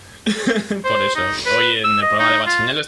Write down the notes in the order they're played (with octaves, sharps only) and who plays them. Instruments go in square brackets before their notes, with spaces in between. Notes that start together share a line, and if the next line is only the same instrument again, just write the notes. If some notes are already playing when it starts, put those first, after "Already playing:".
[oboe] C5
D#4
B4
E6
D#5
D#4
F4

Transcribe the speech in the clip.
Por eso, hoy en el programa de Bad Señales